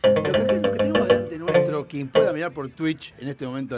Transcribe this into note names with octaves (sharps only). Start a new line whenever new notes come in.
G#2 C3
D#3
D3
G#2 C3
G#2
G2
G#2
G2 A#2
G2 A#2
D#3
D3 F3
C3 D#3